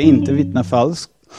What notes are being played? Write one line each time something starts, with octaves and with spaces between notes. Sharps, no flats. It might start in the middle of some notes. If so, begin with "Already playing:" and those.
G2 F3 D4
C#4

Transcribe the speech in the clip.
inte vittna falskt,